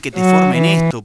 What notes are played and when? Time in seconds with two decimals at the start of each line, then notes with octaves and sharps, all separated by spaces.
0.16 F#3
0.57 E3